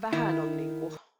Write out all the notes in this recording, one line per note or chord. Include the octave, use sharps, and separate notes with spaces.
D#3 E4